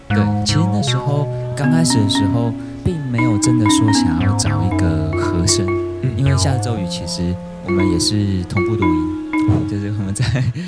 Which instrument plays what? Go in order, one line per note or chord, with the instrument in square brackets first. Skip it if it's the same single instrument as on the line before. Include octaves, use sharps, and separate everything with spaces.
[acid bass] G#2 [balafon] G#3
[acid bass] G#2
C#3
B2
[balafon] B3
C#4
C#4
[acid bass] A#2
[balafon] D#4
D#4
D#4
C#4
C#4
[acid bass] F#2 [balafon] B3
[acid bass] G#2
G#2
[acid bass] F#2 [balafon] D#4
[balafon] F4
D#4
F4
F4
[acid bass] F#2
G#2
F3
[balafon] F4
D#4
[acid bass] F#3 [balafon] F4
[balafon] D#4
D#4
[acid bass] G#3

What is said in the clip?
对，其实那时候刚开始的时候，并没有真的说想要找一个和声，嗯因为夏日咒语其实我们也是同步录音，就是我们在